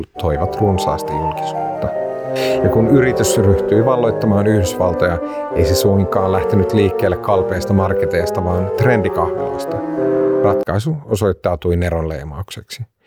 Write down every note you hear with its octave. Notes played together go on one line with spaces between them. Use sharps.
D2 F#5
F#5
G3
G5
D#3 A5
D#3 A5
A#5
A5
F#3 G5
F5
A2
D#5
C3
C3
D2
F#3
G3 C5
A#4
B2
B4
D#3 C#5
G#2 D5
C#5
A#2 C5
B3
D4
D4
C3 B4
A#4
C3
A4
A#3 A4
F#3
A#3
A#2
G3 A#4
G3 C5
G2 B4
G#3
G2 A4
A4
F#3 G#4
G#4
F#3 G4
C#3
E3 D#4
C3
G3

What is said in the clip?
toivat runsaasti julkisuutta. Ja kun yritys ryhtyi valloittamaan Yhdysvaltoja, ei se suinkaan lähtenyt liikkeelle kalpeista marketeista, vaan trendikahviloista. Ratkaisu osoittautui neronleimaukseksi.